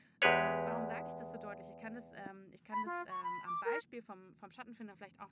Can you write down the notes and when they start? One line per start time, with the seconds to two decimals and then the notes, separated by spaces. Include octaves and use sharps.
0.22 E2 G#3 G4 B4 C#5
2.72 B5
2.86 F4
3.10 C#6
3.23 B5
3.46 D6
3.65 A#4